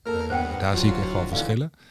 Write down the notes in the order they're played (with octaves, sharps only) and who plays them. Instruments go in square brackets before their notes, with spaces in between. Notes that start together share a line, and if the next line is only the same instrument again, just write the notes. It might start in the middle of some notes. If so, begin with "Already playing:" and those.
[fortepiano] A#3 A4 [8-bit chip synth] A#4 F6
[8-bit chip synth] G2 B3 [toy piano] C5 F#5 G5
[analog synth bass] D1 [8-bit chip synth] F#3 F4 F#4
[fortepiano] D3 E3 [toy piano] D#4 F5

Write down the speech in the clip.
Eh, daar zie ik echt wel verschillen.